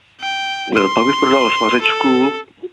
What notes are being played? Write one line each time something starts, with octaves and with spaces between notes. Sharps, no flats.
G5
C6
A4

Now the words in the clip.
Pak bych prodal svařečku